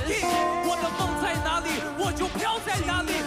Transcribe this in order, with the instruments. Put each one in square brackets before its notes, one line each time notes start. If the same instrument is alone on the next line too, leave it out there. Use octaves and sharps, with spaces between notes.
[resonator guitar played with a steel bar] B3 F4